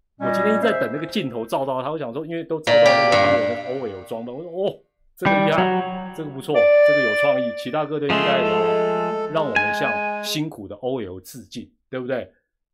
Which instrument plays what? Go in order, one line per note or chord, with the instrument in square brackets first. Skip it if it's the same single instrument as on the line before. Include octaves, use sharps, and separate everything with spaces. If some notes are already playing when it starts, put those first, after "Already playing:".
[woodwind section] A#2 G3 C#4 D#5
C5 E5
[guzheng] A#2
G4
G2
[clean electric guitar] G3
F#3
[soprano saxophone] D5
[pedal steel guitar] F3 G#3 A3 [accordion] G#4 C6
[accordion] A4
G#3
[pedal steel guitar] G#5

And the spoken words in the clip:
我今天一直在等那个镜头照到他，我想说，因为都照到那个他们有那个 O L 装扮，我说哦，这个厉害，这个不错，这个有创意，其他各队应该也要啊，让我们向辛苦的 O L 致敬，对不对？